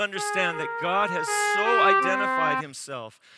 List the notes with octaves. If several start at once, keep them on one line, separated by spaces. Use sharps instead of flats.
G#4
A#4
G#4
G4
C4